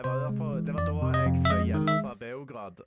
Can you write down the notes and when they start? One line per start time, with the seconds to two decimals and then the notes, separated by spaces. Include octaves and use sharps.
0.04 C3 C5
0.29 G#3
0.53 E3
0.78 F2 D5
1.02 C3
1.14 D#5
1.26 F2
1.45 E5
1.50 G#3 D#5
1.74 D#3
1.88 E5